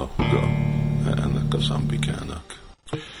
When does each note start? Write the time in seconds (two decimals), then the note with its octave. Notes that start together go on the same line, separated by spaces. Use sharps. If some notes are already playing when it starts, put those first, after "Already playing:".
0.18 D1 A#2